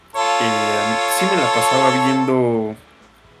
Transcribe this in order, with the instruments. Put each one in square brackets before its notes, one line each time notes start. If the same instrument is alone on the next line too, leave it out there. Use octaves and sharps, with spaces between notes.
[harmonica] F4 A4 C#5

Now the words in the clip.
Eh, sí me la pasaba viendo